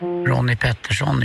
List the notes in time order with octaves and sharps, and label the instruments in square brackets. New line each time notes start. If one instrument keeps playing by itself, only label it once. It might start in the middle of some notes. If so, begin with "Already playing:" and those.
Already playing: [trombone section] F3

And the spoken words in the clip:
Ronny Pettersson.